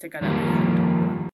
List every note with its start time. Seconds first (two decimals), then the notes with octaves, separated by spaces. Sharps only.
0.21 F2 D#3 F3 G3 A#3